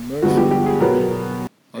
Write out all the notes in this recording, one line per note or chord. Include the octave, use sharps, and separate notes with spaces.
G2 D3 F3 G#3 B3 F#4
G4
G4
G#4
B2 F#3 B3 A#4